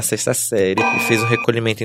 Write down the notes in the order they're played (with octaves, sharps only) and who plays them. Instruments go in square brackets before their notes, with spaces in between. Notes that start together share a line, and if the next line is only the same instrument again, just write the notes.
[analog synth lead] A#3 [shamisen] G5 B5 [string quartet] D6 [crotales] D#7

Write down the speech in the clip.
sexta série, e fez um recolhimento